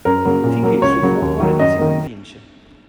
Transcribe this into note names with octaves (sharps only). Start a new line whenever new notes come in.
F#2 A#4
C#3 F#3 A#3
A#2
F#3 A#3
C#2 C#5
C#3 F#3 A#3
D#2
D#3 F#3 A#3
F#2 D#5
D#3 A#3